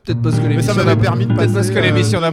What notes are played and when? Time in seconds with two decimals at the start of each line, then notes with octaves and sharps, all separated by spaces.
0.09 A#2
0.33 A#2 D#3 G3 A#3 D4 G4
0.81 A2 C3 D#3 A#3
1.06 A#2
1.30 A2 G3 D4 F4
1.78 A2 D3 A3 D4 A4
1.95 A2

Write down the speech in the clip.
Peut-être parce que l'émission n'a pas- permis de peut-être passer parce que l'émission euh, n'a